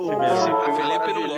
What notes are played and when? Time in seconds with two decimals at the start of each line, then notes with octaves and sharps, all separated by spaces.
0.08 G#3
0.19 F4
0.30 F#3
0.41 E4
0.52 A4